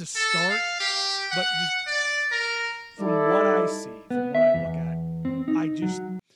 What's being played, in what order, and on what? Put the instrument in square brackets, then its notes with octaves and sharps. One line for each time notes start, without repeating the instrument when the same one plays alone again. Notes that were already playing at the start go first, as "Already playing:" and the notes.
[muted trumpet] A4
F5
G4
F#5
D5
A#4
[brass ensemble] G3 D#4 E4 A4 D5
[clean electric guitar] B3
E5
E2
C4
D#4
F#3